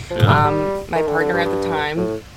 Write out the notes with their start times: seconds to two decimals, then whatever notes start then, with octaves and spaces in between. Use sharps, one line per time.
0.10 F3
0.27 G3
0.44 G3
0.95 D#3
1.08 D3
1.19 D3
1.33 G2
1.45 G2
1.97 A2